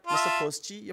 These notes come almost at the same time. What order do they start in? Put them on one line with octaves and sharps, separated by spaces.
F4 A5 E5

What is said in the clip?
مثل پستچی یه